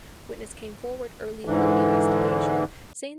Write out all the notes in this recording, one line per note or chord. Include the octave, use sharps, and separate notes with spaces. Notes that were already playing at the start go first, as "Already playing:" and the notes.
G#2 D3 E3